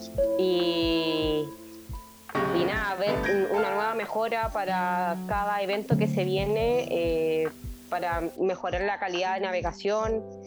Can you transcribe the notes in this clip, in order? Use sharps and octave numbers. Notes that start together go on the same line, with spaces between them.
E4 C#5
D1 B1 C#3 G4 C#6 A#6
A6
G2 D3 A3 B3
G6 G#6 A#6 D7
A4 F5 A5 F6
F#3
D3 F#3 A3 C4